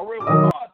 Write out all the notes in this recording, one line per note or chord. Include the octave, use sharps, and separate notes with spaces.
D6
D#3 F#3 D#5 D#6